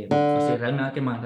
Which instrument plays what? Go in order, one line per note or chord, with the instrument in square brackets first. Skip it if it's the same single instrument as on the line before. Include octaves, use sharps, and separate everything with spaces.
[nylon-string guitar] D3